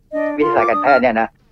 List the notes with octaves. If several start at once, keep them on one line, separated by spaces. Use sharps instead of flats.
D4 D#5
F4 A#4 C6
D6
D4 D#6
F6